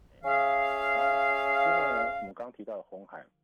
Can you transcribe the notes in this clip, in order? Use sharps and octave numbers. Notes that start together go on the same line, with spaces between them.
C#4 G#4 E5 F5